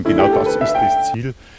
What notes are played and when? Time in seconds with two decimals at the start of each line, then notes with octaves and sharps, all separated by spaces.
0.05 D3 A3 E4
0.19 G4
0.33 A4
0.46 B4
0.61 E5
0.75 G5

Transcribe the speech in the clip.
Und genau das ist das Ziel,